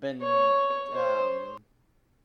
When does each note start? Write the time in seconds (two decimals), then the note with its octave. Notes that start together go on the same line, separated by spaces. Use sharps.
0.21 C#5
0.94 C5